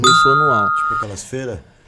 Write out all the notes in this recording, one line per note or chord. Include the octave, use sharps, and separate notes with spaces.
D#6 F6